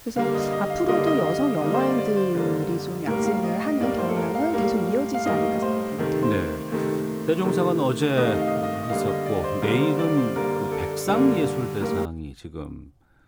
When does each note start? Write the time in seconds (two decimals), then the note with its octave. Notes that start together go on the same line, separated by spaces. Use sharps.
0.16 D3 G3 A#3 F5
0.34 D#5
0.52 D#5
0.70 F5
0.88 D3 G3 A#3 D#5
1.07 D#5
1.25 F5
1.43 D#5
1.61 D3 G3 A#3 D#5
1.74 C5
1.80 D5
1.98 D5
2.16 C5
2.35 D3 G3 A#3
3.07 A2 G3 A#3 A#4
3.25 F5
3.44 D#5
3.61 D#5
3.80 A2 G3 A#3 D5
3.98 C5
4.09 A4
4.17 A#4
4.35 F5
4.53 A2 G3 A#3
5.14 F5
5.26 A2 G3 A#3 D#5
5.62 C5
5.98 C3 D#3 A3
6.23 C5
6.72 C3 D#3 A3
7.44 C3 D#3 A3
8.16 C3 D#3 A3 D#5
8.25 F5
8.33 D#5
8.40 F5
8.48 D#5
8.56 F5
8.63 D#5
8.83 D#5
8.89 D3 G3 A#3 F5
9.08 D#5
9.26 D5
9.44 C5
9.62 D3 G3 A#3 A#4
9.81 C5
9.99 D5
10.17 C5
10.36 D3 G3 A#3 A#4
10.71 A4
11.09 D3 G3 A#3
11.80 A2 G3 A#3 A#4